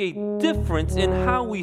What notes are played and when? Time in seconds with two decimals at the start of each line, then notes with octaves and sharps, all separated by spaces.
0.14 G#3
0.55 D1
0.90 F#3